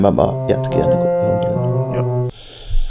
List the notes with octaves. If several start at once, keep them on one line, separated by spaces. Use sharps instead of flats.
C3
C3
F3
F3
B2
C3
B2
B2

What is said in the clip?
MMA-jätkiä niinku alun perin.